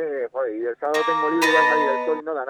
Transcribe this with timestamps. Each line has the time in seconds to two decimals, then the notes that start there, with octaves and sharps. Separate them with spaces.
0.94 A#3 A#5
1.42 B3 D#5 A5 A#5